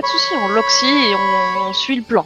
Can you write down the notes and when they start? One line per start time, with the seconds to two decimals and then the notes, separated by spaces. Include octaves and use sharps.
0.03 C#5 B5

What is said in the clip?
de souci, on l'oxy et on, on suit le plan.